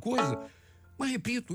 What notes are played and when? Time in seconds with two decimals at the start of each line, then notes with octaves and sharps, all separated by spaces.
0.18 A3 C#4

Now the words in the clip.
coisa, mas repito,